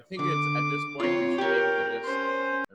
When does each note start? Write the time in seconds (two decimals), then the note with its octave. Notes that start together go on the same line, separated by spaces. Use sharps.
0.19 D3 D6
1.00 C4 F4 C#5
1.38 G4 A#4 C#5 G5
2.04 C#4 C5